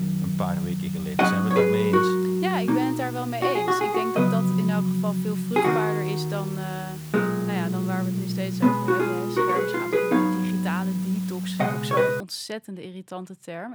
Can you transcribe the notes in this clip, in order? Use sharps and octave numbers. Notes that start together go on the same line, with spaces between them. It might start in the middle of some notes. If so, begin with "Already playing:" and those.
Already playing: F#2 D#3
G#2 F#3 C#4 D#5 F#5
C#5
G#4 B4
F#4 A#4
B2 A#3 D#4
F#4
G#4
F#4
G#4
F#4
F2 C#3 F#3 B3 B4 D#5
G#4
D#2 D#3 A#3 D#4 F#4
B1 A#2 G#3
B2 G#3 B3
F#4
F4 G#4
F#4 A#4
C#5
G#4 B4
F4
G#4 B4
G#2 F#3 B3 D#4 C#5 F5
C#2 B2 G#3 D#5 F#5
C#5
B4 D#5